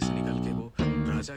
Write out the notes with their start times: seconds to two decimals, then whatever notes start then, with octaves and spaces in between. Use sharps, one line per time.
0.01 B1
0.79 D2 D#3 G3 A#3